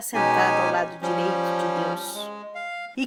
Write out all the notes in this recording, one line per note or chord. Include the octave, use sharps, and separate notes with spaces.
B2 G#3 C#4 D#4 G4 G#5
F3 G3 C#4
G#3
F5